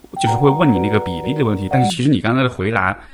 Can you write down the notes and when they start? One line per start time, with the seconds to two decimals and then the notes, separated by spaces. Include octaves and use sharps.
0.17 G5
0.27 F#4 B4 D5 F#5 A#5
0.75 F#4 B4 D5
1.23 F#4 A#4 D5
1.71 F#4 A#4 D5 F#5